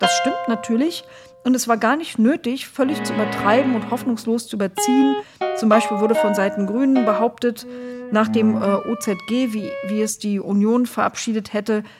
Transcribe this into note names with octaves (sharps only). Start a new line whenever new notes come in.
C5 F5 C6
A#2 G#3 B3 C#4 F#4
G#4
F#4 D#5 F5
G#4 D5 C6 D6
D#4 F#5 A#5
D#4 F#4 D#5
B3
A2
D5
C#6
C#5